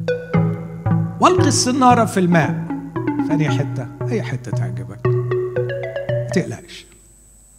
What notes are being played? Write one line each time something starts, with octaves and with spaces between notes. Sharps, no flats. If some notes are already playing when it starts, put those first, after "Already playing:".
Already playing: A2 E3
B4
A2 E3 G#4
A2 E3
F#4
A2 E3 E4
A2 E3
C#4
A2 D4
E3
C#4
B2 E4
D4
C#4
D4
B2 C#4
B2
B2
B2 F#4
F#4
B2 B4
C#5
E5
C#5
B2 D5
D5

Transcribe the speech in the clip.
والقي السنارة في الماء. في أي حتة. أي حتة تعجبك؟ ما تقلقش.